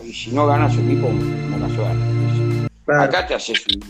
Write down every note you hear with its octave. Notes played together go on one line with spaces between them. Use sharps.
A#2 D3 F4 E6 C7